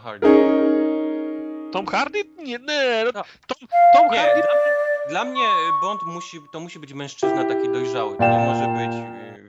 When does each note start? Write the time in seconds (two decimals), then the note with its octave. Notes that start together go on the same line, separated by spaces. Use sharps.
0.22 C#4 D#4 G#4 A#4
3.72 F5
4.23 D5
5.36 C#6
7.22 E4 G4
8.19 A#2 F4 D5 F5 G5 E7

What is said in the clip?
Hardy. Tom Hardy? Nie, nie. No, No. Tom, Tom Nie, Hardy. dla mnie, dla mnie Bond musi, to musi być mężczyzna taki dojrzały. To nie może być, y,